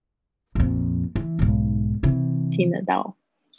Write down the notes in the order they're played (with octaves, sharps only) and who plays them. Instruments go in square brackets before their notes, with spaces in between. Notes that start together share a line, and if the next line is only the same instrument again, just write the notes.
[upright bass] A#1 F2
E3
B1 G#2
C3 E3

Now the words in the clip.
听得到